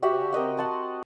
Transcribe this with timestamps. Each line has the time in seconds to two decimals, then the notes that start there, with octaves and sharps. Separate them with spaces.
0.02 F#4 G4 E5 F#5
0.33 C4 A#4 D#5 F#5
0.57 F#5 A5 C6